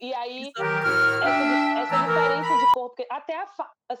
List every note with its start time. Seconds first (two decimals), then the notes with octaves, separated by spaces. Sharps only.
0.58 D#3 E3 F#3 G4 A#4
0.83 A2 F#4 A#4 F6
1.25 D4 E5 G5
1.90 E3 A3 A5 A#5 E6
2.07 E3 A#4
2.43 B5